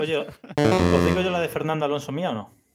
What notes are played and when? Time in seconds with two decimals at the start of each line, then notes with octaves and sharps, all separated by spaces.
0.58 D3
0.65 A2
0.72 F#3
0.79 F2